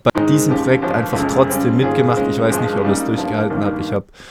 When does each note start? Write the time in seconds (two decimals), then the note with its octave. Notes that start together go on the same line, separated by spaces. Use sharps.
0.15 G#2 D#3 G#3 C4 D#4
0.48 D#2 C#3 F3 C4 G4
0.82 G#1 G2 F3
1.15 F1 F2 C#3 G#3
1.50 C#3 G3 C4
1.83 G#2 D#3 A#3 F4 G#4
2.16 C#3 G#3 C4
2.50 G#1 G2 F3 G#3
2.83 C#3 G3 A#3 D#4
3.17 G2 F3 A#3
3.50 G#1 G2 D#3 G3 A#3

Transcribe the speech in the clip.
bei diesem Projekt einfach trotzdem mitgemacht. Ich weiß nicht, ob er es durchgehalten hat. Ich habe